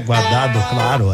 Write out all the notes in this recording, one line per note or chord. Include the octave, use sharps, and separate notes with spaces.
A3
B3
B4